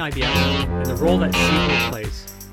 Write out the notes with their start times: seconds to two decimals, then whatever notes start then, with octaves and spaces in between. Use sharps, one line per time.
0.23 D3
0.29 F2 C#3
0.65 F2
1.00 F#2
1.34 F2 A#2
1.69 A#2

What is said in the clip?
IBS and the role that SIBO plays.